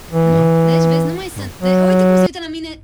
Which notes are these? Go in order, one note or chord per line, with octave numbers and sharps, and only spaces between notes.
E3
F#3